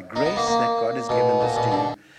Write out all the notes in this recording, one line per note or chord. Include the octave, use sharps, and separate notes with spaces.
D#4
B3
A#3
A#3
B2
A#2
B2
D3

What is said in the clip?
grace that God has given this to you,